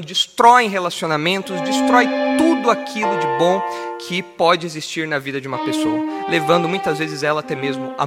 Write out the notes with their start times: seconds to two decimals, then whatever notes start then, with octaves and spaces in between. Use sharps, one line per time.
1.42 C4 D5 G#5
3.02 F4 A#4 D5 F5 A5 C6
5.55 D#4
6.09 G4
7.46 C4